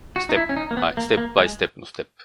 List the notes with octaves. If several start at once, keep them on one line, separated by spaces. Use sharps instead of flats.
F#4
D#4
E4
C#4
D#4
A#3
B3
A#3
A#3
G#3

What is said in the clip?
ステップ。はい。ステップバイステップのステップ。